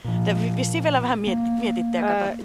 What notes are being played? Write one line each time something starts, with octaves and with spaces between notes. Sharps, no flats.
A#2 F3
A#3